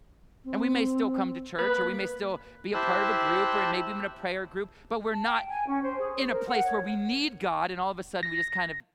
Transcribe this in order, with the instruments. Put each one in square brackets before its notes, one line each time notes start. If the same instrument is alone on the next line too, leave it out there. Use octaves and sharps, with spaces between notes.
[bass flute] C4
[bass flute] A#3 [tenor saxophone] B4
[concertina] E4 G4 C5 A5 E6 F#6
[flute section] A5
G5
G#5
C#4
C5
G#4
C5
A#4
F#5
C#5
[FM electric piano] A#6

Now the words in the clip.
And we may still come to church, or we may still be a part of a group, or maybe even a prayer group, but we're not in a place where we need God, and all of a sudden we just kind of